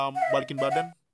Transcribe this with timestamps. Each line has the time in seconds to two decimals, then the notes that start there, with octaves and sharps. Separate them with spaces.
0.15 F#5
0.22 E5
0.30 D#5
0.58 E5
0.71 F#5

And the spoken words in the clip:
balikin badan?